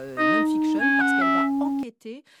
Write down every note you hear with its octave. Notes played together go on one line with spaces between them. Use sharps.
D#4 D#5
C#4 G#5
F#5
E5